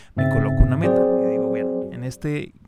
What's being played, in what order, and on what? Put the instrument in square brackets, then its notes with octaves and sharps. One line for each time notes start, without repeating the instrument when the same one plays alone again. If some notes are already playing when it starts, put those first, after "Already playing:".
[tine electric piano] G#2 C#3 C4 E5 A6
F#3 C4 F#4 G#4 C5 D5